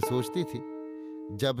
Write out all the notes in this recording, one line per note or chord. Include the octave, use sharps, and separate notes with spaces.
D#4 A4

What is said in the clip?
सोचती थी, जब